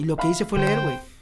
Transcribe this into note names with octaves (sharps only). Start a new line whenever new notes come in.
E5 F5 B5
D3 C5 G5